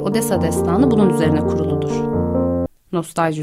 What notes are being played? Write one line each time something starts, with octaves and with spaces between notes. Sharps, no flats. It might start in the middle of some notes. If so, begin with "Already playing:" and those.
Already playing: D3
A#3
F2
G4
D3
A#3
F2
G4
D3
A#3
F2
C4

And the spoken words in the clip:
Odessa destanı bunun üzerine kuruludur. Nostalji